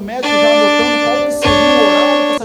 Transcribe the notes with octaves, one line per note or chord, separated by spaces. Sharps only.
D4 D5
D4 C#5